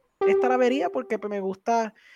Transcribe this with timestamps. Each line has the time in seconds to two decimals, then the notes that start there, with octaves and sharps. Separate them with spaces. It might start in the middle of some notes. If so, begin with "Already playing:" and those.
0.21 G4